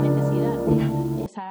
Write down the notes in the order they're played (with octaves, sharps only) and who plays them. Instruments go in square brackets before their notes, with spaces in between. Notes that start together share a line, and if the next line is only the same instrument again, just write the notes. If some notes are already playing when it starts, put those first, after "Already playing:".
Already playing: [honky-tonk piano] C#2 C#3 F3 A#3 D4
D3 A3 E4